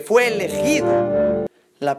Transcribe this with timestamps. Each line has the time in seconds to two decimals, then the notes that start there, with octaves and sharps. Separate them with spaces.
0.17 F2 D#3 G3 A#3
0.47 D#2 D3 G3 D4
0.77 A#2 G3 D4 F4
1.06 D2 D3 G3